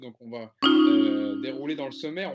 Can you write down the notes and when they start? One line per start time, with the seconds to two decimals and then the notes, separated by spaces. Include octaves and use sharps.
0.63 C#4 D#4 F4